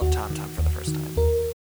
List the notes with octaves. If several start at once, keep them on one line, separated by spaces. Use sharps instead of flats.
D#2 F#4
D#3
D#2
D#3
D#2 A#4